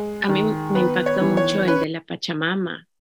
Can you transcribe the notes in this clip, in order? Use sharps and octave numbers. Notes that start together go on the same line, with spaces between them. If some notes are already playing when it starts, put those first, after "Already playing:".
Already playing: G#3
D#3
B3 B4
C#5
E3
C#5
C#4 B4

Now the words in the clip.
A mí me impactó mucho el de la Pachamama.